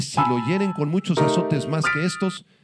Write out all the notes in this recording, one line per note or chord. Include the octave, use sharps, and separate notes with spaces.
G#5 A5 B5 E6
A3 D#4 G4 A#4
D#6 F6 A6 B6 D7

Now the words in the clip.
si lo hieren con muchos azotes más que estos,